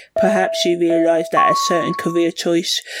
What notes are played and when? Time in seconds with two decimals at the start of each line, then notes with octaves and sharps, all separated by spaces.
0.16 E5
0.90 E5
1.37 C#6